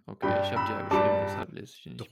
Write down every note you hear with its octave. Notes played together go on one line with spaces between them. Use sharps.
G2 G3 D4 G5 B5
B5 E6
G2 G3 D4 A5 D6